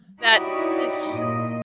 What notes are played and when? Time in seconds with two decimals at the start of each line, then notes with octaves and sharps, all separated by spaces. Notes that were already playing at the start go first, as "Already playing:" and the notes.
0.20 D#4 E4 F#4 G4 C#5 D5
1.10 A#2 D#5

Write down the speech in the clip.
that is